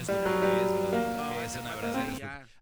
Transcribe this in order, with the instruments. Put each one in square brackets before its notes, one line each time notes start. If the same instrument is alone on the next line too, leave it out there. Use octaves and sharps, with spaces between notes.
[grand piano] G3
F#3
G3
A#3
A#3
C4